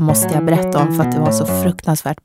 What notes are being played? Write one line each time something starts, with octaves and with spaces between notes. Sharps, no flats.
A2
F#3
E3
F#3
E3
B2
A2
F#2